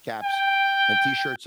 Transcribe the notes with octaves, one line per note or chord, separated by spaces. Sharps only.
G5